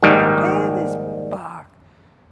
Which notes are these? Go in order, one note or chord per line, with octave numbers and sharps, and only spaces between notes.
A#1 G#2 D#3 G3